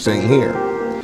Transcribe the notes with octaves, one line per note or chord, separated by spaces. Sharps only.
A#2 C5
A#4
A#3
G4
A#3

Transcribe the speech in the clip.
saying here.